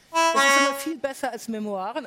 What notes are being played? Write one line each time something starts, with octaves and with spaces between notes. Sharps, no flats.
E4
C#4